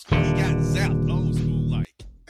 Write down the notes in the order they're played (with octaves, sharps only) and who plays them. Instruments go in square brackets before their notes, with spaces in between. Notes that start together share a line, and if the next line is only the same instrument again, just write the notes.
[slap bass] D#1 D3